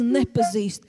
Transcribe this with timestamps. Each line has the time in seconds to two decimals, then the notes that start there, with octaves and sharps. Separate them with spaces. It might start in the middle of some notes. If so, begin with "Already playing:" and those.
0.10 F#4
0.39 F5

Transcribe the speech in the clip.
nepazīst,